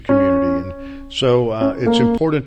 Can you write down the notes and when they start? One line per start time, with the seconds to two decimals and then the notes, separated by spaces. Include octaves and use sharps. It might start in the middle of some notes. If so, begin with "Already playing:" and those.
0.09 C#4
1.61 C#4
1.86 A#3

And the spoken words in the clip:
community. And so uh, it's important